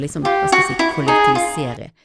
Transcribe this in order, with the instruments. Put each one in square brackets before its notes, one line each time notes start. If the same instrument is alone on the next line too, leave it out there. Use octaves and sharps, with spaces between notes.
[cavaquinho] F4 [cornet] G4
[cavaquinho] F#4
E4
[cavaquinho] D#4 [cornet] G#4
[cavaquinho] F4